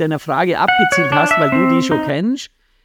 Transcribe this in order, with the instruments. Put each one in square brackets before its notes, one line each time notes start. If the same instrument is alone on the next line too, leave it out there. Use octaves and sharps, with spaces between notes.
[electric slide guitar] F#5
C#5
D4
E5
C4
D#4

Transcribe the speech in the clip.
deiner Frage abgezielt hast, weil du die schon kennst.